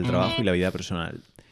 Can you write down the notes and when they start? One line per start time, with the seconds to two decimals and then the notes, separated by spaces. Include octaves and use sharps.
0.04 B2
0.23 E4